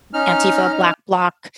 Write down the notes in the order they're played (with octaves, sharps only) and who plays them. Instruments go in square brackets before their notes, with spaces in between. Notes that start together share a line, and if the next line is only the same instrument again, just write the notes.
[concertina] C#4 D#4 F6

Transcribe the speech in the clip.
Antifa, Black Bloc.